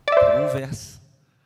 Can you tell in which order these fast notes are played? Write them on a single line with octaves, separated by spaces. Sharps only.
D5 E5 C5